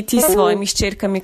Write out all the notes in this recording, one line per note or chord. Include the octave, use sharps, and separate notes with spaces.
B3
D#4
F#3
G#3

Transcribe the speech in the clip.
ti s svojimi ščerkami